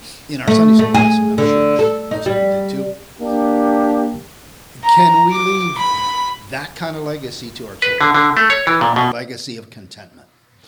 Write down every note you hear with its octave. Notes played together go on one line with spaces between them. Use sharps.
A3
A3
G#4
D3
A4
D#4
G3
A#3 D4 G4
A#5
D6
B5
B4
D3
D3
A3
C#5
E3
A#2
B2